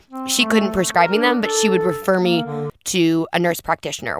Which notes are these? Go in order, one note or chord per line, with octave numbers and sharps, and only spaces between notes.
C4
A3
A#4
D4
A4
A#3
D3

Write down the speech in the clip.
she couldn't prescribe me them, but she would refer me to a nurse practitioner.